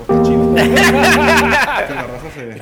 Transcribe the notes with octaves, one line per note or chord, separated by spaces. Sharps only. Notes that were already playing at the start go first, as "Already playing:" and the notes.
E2 A#3 G4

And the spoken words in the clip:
está chido. que la raza se...